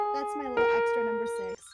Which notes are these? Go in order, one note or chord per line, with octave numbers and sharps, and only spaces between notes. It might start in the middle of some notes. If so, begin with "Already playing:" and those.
Already playing: G#4
A#4